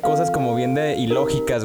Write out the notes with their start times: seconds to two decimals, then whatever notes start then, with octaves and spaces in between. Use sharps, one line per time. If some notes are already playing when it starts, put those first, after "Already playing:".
0.03 C4 F4 A4 F5
1.10 C4 D#4 G4 A#4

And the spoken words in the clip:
cosas como bien de ilógicas,